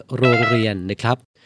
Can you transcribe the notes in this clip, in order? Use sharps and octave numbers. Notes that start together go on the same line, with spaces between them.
E5
F5
E5